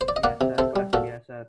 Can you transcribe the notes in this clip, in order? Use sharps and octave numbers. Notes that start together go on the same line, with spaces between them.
C5
D5
D#5
A#3 D5 F#5
C3
C3 A4 C5
G3
A#2 F#4 A4